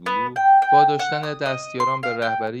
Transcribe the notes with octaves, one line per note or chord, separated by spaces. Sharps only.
B3
G5
G5
F#5
D#6
D#5
C6
F5
G5